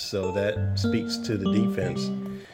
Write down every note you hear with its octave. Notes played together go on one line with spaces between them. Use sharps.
A4
G2
A#3
G3
C3
G3